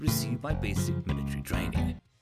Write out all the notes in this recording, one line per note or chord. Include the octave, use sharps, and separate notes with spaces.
A2 C#3 E3
F1
F#2 C#3 F3
C#2
A1 F2 G#2
F#1 E2 G3 B3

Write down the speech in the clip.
receive my basic military training.